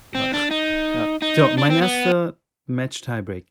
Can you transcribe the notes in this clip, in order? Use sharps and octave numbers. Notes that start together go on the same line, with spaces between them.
C4
D4
D#4
D#4
D4
C4
B3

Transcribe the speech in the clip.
War das. ja, So, mein erster Match-Tiebreak.